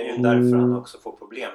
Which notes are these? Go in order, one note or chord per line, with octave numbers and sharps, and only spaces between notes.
B2